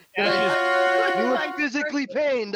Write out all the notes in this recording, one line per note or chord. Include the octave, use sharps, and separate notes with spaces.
F4 F#4 C#5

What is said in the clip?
Did I- Ashes, you look physically pained.